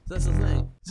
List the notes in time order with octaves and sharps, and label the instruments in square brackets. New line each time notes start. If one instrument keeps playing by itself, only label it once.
[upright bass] F1